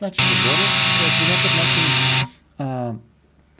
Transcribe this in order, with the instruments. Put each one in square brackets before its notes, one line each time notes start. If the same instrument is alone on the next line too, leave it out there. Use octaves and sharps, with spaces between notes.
[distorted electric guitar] C3 F#3